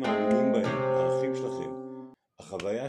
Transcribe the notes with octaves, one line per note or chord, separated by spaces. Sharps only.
G#3 A3 C4
C3 C#4